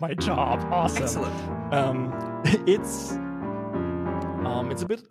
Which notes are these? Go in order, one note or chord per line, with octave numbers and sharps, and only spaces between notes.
E2 C#3 F3
E2 E3 G3 A#3
E2 C#3 E3 A3 D4
F2 E3 G3 D4
A2 E3 A#3
A#2 G3 C#4 E4
A#2 G3 A#3 E4
C#3 F3 A#3
C#2 C#3 G3 A#3 C#4
C#3 F3 C#4 F4
A2 G3 D4
F2 C#3 F3
F2 E3 G3 C#4
G2 F3 A#3 D4